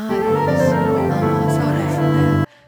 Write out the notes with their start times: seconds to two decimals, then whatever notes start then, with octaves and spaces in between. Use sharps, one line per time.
0.09 A3 G4
0.22 A4
0.28 G1
0.35 A#4
0.47 F2 D5
0.60 C5
0.66 A3
0.72 A#4
0.85 F2 A4
0.97 G4
1.03 G1
1.10 F4
1.22 A3 E4
1.35 E4
1.42 G1
1.48 E4
1.60 D3 D4
1.73 E4
1.78 G1
1.85 D4
1.93 F4
1.97 G1 E4
2.16 G2